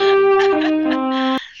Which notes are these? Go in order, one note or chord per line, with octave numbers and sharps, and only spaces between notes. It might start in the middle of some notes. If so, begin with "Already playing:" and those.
Already playing: G4
D#4
C4